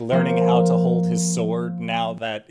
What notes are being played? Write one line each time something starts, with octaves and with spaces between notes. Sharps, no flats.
F3 A#3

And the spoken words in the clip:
learning how to hold his sword now that